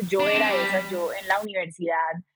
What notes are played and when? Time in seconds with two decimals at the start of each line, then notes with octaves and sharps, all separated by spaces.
0.20 D4
0.35 C4
0.49 G3